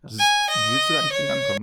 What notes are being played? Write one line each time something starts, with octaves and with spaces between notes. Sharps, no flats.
G#5
D#5
C#5